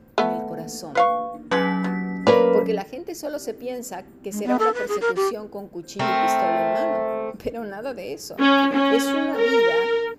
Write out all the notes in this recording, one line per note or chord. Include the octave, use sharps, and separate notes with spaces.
A3 B3
B4 F5 C#6
F#3 G#3 C#4 B4 B6
B2
A#3 A#4 B4 C#5 D5
G#3
B3
A4
B4
G#4
A#4
G4
A3 C4 A#4
C#4
C#4
A#4